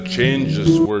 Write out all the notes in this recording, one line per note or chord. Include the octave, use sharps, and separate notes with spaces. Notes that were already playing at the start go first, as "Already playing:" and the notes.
Already playing: F#3
D#3
D#3 E4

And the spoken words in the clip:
changes were